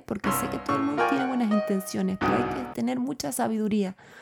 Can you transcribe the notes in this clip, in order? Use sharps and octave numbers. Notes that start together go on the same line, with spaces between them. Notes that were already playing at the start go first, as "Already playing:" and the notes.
C2 G2 C#5 C6 E6
A2 C#6 E6
F4 A#4 D5 G5 G#5 C#6
F#5
D#5
C2 G#2 B2 D3 G5 D#6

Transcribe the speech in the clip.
porque sé que todo el mundo tiene buenas intenciones, pero hay que tener mucha sabiduría